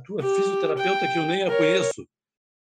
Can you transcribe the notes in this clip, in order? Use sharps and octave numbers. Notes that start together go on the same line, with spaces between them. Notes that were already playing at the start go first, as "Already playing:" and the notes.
G4
G5
A#4 C#5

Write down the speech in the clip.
tua fisioterapeuta que eu nem a conheço?